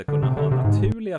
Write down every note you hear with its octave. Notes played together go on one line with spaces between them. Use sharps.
D3
C3
D3
C3
G#2